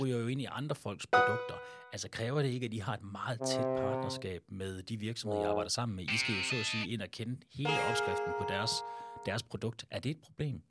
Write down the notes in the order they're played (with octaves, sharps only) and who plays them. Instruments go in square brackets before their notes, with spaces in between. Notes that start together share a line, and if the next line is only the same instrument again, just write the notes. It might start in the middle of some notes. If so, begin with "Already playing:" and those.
[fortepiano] B4 F#5 D#6
[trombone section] C3
[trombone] G#2
[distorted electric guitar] C3
D#5 A5
[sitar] A#3 G#4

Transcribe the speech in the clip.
de ryger jo ind i andre folks produkter. Altså kræver det ikke, at I har et meget tæt partnerskab med de virksomheder, I arbejder sammen med? I skal jo så at sige ind og kende hele opskriften på deres, deres produkt. Er det et problem?